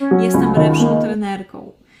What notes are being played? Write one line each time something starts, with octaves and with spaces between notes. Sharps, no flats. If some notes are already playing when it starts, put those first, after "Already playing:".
Already playing: C#4
F#3
C#2
D#3
A#3